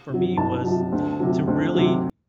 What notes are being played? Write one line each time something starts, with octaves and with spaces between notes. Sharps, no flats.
C3 F#3
C2 A5
C3 F#3
D2
C3 F#3
D2
C3 F#3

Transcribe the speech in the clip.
for me was to really